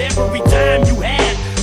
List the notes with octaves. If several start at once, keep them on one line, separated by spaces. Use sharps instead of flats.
G3
G3
A#2
C#3